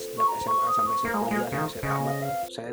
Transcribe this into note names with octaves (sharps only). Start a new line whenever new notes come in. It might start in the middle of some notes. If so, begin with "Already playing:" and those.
C#6
A#5
C#6
D#6
C#6
A#3 A#5
G#3
A#3
G#5
G#3
F5
C#3
D#3
C#3 D#5
D#5
F5